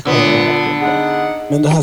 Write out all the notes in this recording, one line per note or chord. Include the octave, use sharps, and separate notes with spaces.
A#2 D3 B3
D#4 G#4 F#5